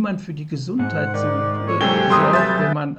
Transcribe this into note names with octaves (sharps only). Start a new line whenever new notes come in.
G#2 F#5
D#3 D5
C#5
C3 F#3 G#3 A4 G5 G#5 G7
F#3 G3 A3 B4 C6 D#6
E5 G#5 G6 A6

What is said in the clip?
man für die Gesundheit such, äh, sorgt, wenn man